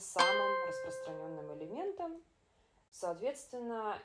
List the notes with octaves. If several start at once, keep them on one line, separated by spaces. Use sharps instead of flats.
C5 C6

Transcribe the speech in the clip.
самым распространенным элементом. Соответственно,